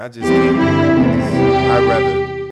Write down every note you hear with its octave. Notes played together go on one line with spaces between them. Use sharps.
E2 E3 G3 C4 G4
G2 D3 G3 E4
E2 C3 E3 A3 C4
E2 C3 G3 G4